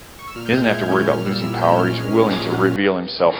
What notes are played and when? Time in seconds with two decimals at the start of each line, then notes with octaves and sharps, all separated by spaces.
0.19 C#6
0.27 E6
0.36 A#2 F6
0.46 G6
0.54 G#3 F6
0.72 E4 G#6
0.90 C#4 G6
1.08 A#2 F6
1.26 G3 E6
1.43 E4 F6
1.61 C#4 G6
1.79 A#2 F6
1.97 G#3
2.16 A#2
2.33 C#4
2.51 A#2 F6